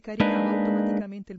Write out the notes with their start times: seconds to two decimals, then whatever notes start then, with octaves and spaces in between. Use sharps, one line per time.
0.20 G#3 A#3 D4 D#4 G#4 B4